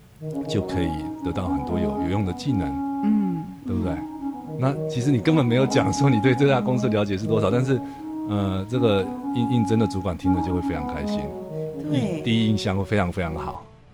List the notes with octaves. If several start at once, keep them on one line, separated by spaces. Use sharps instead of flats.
D#3
C#3
D#3
F#3
C#4
D#4
C#4
B3
C#4
B3
G#3
C#4
B3
C#4
D#4
C#4
D#4
D#4
C#4
B3
D#3
F#3
D#3
F#3
B3
D#4
G#3
B3
C#4
C#4
C#4
B3
G#3
G#3
G#3
D#3
C#3
C#4
D#4
C#4
B3
C#4
C#4
D#4
C#4
C#4
B3
G#3
F#3
D#3
C#3
D#3
D#3
F#3
F#3